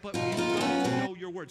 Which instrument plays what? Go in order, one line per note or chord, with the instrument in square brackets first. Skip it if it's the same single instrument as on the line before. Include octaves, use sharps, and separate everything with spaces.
[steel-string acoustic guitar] B2 D#4 F4
E4
D#4 F4
B3
G#3
C4
B3 C#4
B2 C4